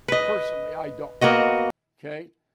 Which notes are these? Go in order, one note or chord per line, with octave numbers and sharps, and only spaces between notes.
B4 D#5
A#3 B3 F#4 D#5